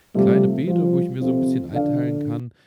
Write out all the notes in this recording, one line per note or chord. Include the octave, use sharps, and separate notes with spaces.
C3 F3 G3 A3
F3 G3 F4 C5
C3 F3 C4 A4
D3 F3 D4 A4 D5 F5